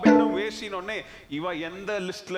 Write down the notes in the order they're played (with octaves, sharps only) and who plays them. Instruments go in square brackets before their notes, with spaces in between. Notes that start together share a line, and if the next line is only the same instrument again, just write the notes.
[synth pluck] A3 D4 A#4 B4 E5